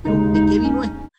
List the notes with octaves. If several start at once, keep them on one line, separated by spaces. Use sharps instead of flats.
D#2 C#3 G#3 D#4
D#4
C#4